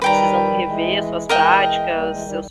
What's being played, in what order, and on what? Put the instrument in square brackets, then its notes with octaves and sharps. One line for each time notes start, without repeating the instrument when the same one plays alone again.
[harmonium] D#3 G3 [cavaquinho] B4 G5 A#5
[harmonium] E3 G#3
[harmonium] E3 G#3 [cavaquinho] A#4 D#5 G5
[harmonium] G3 A#3
E3 G#3
D#3 G3